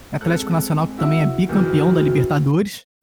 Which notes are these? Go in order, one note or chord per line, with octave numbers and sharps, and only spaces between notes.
G#3 C4 A4 F#6
E4 F#4 E5
F#1 D#3 E3 F#4